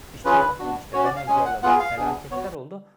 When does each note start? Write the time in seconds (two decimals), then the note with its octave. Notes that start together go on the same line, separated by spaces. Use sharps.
0.25 C#4 F4 G#4 B4
0.59 B3 D4 F#4
0.93 C#4 F#4 C#5
1.05 D5
1.16 F5
1.27 G#3 C#4 G#4 G#5
1.45 F#5
1.62 B3 F4 G#4 F#5
1.79 F5
1.97 B3 D4 G#4
2.31 B3 C#5
2.36 F#4